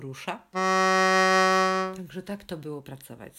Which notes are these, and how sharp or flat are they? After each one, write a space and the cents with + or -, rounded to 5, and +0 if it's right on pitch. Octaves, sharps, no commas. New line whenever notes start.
F#3 +30